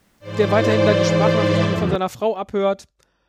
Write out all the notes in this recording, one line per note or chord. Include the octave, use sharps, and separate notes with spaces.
G#2 E3 C5 D5
D5 E5
F2 D3 F3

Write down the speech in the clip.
Der weiterhin da die Sprachnachrichten von seiner Frau abhört.